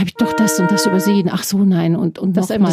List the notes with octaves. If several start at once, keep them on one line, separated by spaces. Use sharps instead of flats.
D#4 A#4